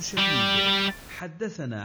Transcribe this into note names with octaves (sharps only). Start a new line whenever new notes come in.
G3 G4